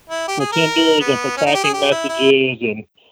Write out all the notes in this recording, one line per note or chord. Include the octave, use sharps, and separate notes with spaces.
E4
G4
G#4
A#4
B3
C#4
D#4
G4
G#4
G4
E4
E4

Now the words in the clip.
for tenders and for tracking messages and